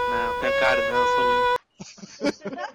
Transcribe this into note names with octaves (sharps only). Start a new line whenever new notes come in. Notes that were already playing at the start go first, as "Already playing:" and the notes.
Already playing: B4
C#5
B4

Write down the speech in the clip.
Não, não tenho cara não, eu sou limpo.